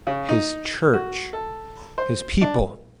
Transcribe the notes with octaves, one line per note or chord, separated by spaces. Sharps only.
C#3
D#4
F#4
A4
C5
D4